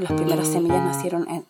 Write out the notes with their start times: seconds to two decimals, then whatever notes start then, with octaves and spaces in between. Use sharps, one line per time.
0.10 D#3
0.69 C#3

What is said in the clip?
las primeras semillas nacieron